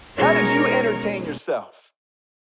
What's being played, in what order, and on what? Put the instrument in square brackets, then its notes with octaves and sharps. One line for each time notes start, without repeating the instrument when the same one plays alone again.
[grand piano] B2 G#3 C#4 [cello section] D#4 A#4 C#5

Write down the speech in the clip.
How did you entertain yourself?